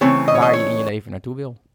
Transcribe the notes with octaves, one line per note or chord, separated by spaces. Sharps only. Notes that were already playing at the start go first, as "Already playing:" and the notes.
C#3 E3 A3 C4 C#5
D#5
C#5
D#5
C#5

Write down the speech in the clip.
waar je in je leven naartoe wil.